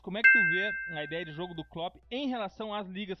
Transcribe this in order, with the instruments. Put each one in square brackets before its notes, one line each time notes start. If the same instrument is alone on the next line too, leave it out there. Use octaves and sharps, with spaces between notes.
[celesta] G6 C7 E7